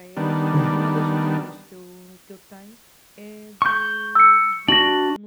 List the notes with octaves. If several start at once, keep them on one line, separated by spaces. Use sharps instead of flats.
D#3 G3 B3 D4
C#6 G6
E6 C#7
D4 F#4 A#6 F#7